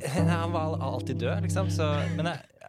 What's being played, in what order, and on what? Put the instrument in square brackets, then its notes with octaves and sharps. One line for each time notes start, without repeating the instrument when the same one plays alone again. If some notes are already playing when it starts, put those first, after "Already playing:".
[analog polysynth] G2 E3